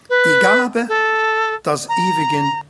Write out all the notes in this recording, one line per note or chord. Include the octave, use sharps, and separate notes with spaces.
B4
A4
A#5